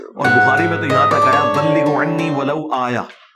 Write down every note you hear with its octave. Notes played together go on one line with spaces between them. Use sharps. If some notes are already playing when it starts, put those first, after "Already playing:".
G#2 F#5
G#2
E3 D#5
D5
D4
C#5
D3
G3
C4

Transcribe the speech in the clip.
اور بخاری میں تو یہاں تک آیا بلغوا عنی ولو آیا